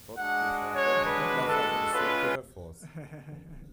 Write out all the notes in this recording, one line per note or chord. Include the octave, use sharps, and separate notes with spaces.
G#3 D4 F#4 F#5
C#5
B4
A4
G#3 C#4 F4 B4